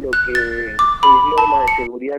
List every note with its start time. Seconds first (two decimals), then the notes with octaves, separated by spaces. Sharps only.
0.13 F#6
0.35 A6
0.79 D6
1.03 B5
1.38 A5
1.68 C#7